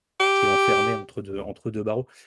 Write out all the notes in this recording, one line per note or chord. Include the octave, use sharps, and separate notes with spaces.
G4